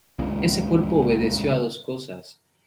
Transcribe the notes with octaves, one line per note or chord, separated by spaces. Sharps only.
D#1 C#2 G2 A#2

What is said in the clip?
ese cuerpo obedeció a dos cosas,